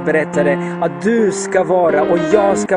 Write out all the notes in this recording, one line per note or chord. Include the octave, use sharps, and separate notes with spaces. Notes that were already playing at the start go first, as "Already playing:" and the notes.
Already playing: F3
F3
G3
G3
D#4
D#4
F4
D#4
G#3